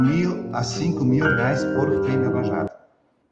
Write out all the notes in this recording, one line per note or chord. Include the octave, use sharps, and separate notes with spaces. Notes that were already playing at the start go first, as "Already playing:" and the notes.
Already playing: A#3 E6 F#6
C#4
F#3
A#2
G3
G2
D#3
G2
F#6
G3 F6 G6
C4
D#3
G2
G3
G#2
E3
G#2